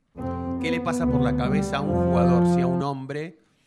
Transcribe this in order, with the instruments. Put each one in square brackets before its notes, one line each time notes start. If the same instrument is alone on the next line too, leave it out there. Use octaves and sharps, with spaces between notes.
[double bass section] F2 C3 C4
B3
D2 C3 B3
G3
F2 C3 F3